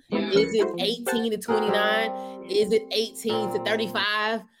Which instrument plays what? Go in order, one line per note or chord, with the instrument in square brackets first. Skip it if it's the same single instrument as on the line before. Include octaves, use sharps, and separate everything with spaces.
[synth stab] G#3 B3 C4 D#4 E4 G4
D2 F3 C#4 A#4 B4 C#7
G#3 A3 E4 F#4 C5
F3
G4 A#4 C5 F#5 A5
[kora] C4 F#4 G#4 A#4
G3 C4 G4
A#2 C4